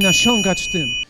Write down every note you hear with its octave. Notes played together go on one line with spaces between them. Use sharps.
D#7 F#7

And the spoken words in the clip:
nasiągać tym.